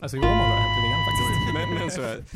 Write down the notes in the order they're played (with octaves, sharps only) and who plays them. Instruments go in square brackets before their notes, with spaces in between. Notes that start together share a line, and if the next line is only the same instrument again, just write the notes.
[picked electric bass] G#1 [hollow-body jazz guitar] F4 [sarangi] B5